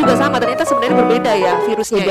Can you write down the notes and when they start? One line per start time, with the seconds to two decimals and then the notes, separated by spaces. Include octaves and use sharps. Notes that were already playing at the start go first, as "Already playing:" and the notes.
0.02 A2 F#3 B3 D#4 E5 E6
0.45 D#5 D#6
0.67 C#5 C#6
0.87 D#3 F#3 B3 D#4 B4 B5
1.31 A4 A5
1.41 B4 B5
1.52 G#4 G#5
1.62 G#4 G#5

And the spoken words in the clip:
juga sama. Ternyata sebenarnya berbeda ya virusnya Beda.